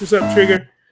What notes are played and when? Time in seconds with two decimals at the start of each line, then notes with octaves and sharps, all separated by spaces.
0.21 G#2 E5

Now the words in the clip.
What's up, Trigger?